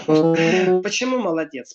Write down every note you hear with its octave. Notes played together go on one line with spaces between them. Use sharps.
D#3
E3
E3
F#3
F#3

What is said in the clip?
Почему молодец?